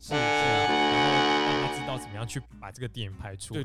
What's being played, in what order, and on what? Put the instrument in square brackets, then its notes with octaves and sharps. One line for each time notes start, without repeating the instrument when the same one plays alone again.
[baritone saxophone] D3 [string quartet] F#5 G#5
[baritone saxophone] D2